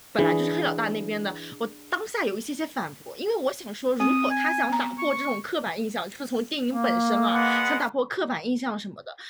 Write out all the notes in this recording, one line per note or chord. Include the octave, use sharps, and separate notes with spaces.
E3 D4 G#4
C4 D#6
G#5
B3 A#5
C#6
A#3
G#3 B3 F#5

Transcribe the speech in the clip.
本来就是黑老大那边的。我当下有一些些反驳，因为我想说，如果他想打破这种刻板印象，就是从电影本身啊，想打破刻板印象什么的，